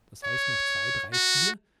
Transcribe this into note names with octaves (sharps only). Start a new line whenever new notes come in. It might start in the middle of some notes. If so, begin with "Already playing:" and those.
C#5
F#4